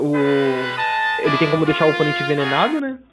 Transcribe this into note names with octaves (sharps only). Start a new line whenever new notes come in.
G3 G#3 B4
G#3 D#5 A5
G#3 D4 E4 D5 D6
F4
C#4 D#4 F4 F#4 G#4